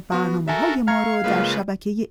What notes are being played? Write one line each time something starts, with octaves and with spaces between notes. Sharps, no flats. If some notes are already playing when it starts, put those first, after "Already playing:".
B3 F#4
F#4 A4 A#4 E5 G#5 A#5
F5 A#5 C#6 G#6
C#3 G#3 A#3 F4 B4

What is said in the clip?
برنامه های ما رو در شبکه